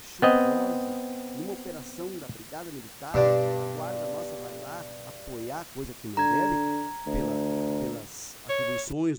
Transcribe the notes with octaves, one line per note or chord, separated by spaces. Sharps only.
B3 C4 D#5
G2 B2 D4
D3 A#5 G#6
D2
C#5